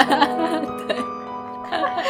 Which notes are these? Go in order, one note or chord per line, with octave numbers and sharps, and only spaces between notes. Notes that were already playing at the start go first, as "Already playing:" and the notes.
Already playing: D#3 G#3 B3 B5 D6
D#5
F#5
D#6
D#6
D6
B5
F#5
B5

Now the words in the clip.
对，